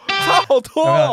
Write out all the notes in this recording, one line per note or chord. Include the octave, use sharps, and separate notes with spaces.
G4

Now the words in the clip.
差好多有没有？